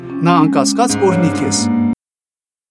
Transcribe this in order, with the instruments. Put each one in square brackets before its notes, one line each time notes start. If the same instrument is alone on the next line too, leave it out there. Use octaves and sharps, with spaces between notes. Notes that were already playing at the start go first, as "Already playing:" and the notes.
Already playing: [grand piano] C3 F3
[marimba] C#4
C#4
G#3
C#4
C#4
[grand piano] G#2 [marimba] G#4
[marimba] C#5
[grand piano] G2
[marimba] C#4
[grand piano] G#2
[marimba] G#3
A#3
A#3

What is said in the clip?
նա անկասկած կօրհնի քեզ։